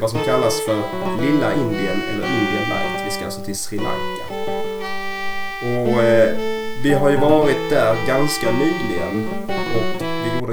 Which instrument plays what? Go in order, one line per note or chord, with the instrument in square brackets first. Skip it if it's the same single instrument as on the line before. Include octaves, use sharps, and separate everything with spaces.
[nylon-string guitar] D#3 [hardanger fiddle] A4
[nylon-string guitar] E3
D#3
[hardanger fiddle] E4
[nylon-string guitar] G3
F#3
G3
F#3
[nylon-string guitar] E3 [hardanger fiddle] E4
[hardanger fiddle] F#4
[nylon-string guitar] F#3 [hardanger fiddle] G4
[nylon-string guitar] G3
F#3
G3
[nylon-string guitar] F#3 [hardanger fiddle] B4
[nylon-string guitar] G3 [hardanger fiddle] A4
[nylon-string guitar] G3
G3
[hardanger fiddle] G4
[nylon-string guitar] A3 [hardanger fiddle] A4
[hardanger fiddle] A4
[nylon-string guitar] G3
C3
D#3
[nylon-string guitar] E3 [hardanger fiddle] A4
[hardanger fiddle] G4
[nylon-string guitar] F#3
F#3
F#3
A3
F#3
G3
[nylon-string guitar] G3 [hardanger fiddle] F#4
[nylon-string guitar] F#3
E3
F#3
F#3
[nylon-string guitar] E3 [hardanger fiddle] E4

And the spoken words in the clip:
vad som kallas för Lilla Indien eller Indian Light. Vi ska alltså till Sri Lanka. Och eh, vi har ju varit där ganska nyligen och vi gjorde